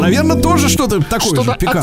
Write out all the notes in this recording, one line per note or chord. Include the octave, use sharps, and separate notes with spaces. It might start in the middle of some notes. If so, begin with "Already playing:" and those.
Already playing: F#2
F#1
B3
E3